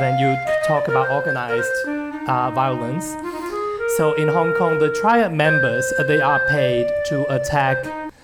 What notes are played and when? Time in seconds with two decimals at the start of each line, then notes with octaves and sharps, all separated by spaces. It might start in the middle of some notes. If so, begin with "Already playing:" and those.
Already playing: F5
0.46 D#5
0.61 D#5
0.75 D5
0.88 A#4
1.02 C5
1.48 A#4
1.58 C5
1.85 D4
2.12 D#4
3.23 F4
3.32 D#4
3.40 F4
3.51 G#4
3.78 A#4
5.44 C5
6.55 D5
7.66 C5
7.84 D#4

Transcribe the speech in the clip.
then you talk about organized uh, violence. So in Hong Kong, the triad members, uh, they are paid to attack